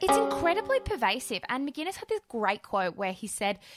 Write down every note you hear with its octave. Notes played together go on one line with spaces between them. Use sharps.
G3 C#4 G#4